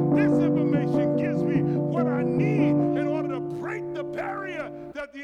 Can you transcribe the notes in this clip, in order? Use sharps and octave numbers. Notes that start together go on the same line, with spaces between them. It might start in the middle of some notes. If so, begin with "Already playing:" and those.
Already playing: D3 F3 B3
D4
B3
F3
D3
D4
B3
F3
D3
D4
B3
F3
D3
D4
F4